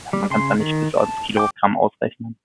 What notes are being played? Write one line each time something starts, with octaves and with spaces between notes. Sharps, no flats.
G3
C#3 C6
D#3
A5
G5 D6